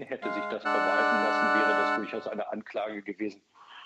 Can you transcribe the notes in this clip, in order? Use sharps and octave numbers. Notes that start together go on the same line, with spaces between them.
G#3 F5
G#3 D4 D5 F#5 E6 F#6